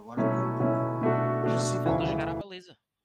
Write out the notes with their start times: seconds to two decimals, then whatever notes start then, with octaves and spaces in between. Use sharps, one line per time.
0.17 B2 F#3 A3 C#4 E4
0.60 B2 F#3 A3 C#4 E4
1.01 B2 A3 D4 F#4
1.44 B2 A3 D4 F#4
1.86 D2 C#3 E3